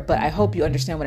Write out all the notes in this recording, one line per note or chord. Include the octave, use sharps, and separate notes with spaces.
A2
G#2
C3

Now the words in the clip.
but i hope you understand what